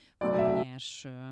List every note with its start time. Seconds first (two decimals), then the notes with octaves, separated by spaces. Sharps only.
0.21 B1 B2 A3 D5
0.39 E5